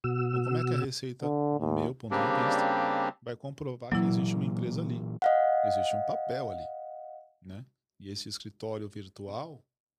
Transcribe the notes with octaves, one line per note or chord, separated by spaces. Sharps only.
B2 F#4 E6
D3
D#2
C#3 G3 A#3 C4 D4 G4
A#2 E3 F#3 A#3 E4
D#5 F5 F#5